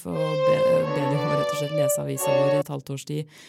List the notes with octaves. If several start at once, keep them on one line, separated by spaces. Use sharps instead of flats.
C5
B3 D4 F#4 A4 C#5
D5
D4 F#4 A4 C#5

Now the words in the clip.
For å be, be de om å rett og slett lese avisa vår i et halvt års tid.